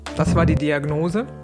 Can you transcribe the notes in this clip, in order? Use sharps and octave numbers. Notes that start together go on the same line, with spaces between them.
E3
E2 B2 F3